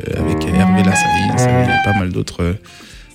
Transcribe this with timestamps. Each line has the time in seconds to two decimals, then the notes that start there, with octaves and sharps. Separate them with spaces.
0.15 D#2
0.50 F#3
0.92 G#5
1.32 B2
1.69 G5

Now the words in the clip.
avec Hervé Lassaïs et pas mal d'autres